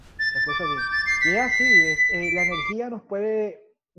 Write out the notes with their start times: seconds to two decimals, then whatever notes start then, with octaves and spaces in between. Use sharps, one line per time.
0.19 A6
0.34 A6
0.48 D6
0.63 D6
0.77 G6
0.92 A6
1.06 C7
1.21 B6
1.36 C7
1.50 B6
2.22 D7
2.37 C7
2.51 D6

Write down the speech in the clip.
Te escucho bien. Y es así, eh, la energía nos puede,